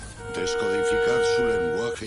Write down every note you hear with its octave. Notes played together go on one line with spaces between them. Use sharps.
A#4 F#5